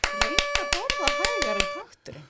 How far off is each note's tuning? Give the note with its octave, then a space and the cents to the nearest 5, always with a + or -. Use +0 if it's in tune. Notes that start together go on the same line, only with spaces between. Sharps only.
D5 -30
D5 -25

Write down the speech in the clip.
reynda að borða hægar en takturinn.